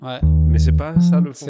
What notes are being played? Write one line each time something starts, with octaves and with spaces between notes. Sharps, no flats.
D#2
F3